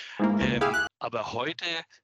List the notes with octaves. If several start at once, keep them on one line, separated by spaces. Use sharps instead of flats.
G#2 E3 A#3
C#2
E4 G4 G#4 F5
F#6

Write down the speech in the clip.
Ähm, aber heute